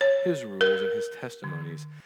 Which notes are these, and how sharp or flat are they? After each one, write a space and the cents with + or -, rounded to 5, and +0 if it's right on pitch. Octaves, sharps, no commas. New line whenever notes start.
C#5 -20
A#4 +15
D3 +40